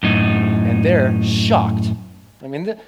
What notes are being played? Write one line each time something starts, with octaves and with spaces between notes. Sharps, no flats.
F#2 A2 D#4